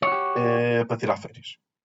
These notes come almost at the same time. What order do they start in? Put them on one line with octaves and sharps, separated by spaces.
C#5 F#4 G4